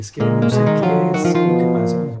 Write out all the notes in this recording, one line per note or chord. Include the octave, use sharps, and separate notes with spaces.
A#2 G#3 A#3
A#3
B2 G#3 B3
D#3 D#4
F3 F#3 F4
D#3 F#3 F#4
F3 F4
F3 F4
B2
A#2